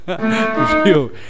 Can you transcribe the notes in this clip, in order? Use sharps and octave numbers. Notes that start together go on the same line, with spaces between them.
A3
D#4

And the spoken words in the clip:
Viu?